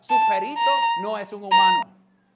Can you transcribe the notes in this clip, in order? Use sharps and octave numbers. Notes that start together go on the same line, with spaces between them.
A5
A#5
A#5